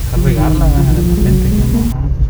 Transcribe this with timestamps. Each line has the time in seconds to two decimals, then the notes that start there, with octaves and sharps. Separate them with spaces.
0.16 F3
0.37 D#3
0.57 C#3
0.77 F3
0.89 D#3
0.97 F3
1.17 G#3
1.24 F#3
1.52 G#3
1.74 A#3